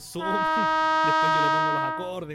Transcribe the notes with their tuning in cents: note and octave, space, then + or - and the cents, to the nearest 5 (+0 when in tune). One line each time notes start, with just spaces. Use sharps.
D#4 +25